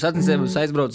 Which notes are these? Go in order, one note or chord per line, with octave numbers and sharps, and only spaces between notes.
F#3 A3 C#4 A4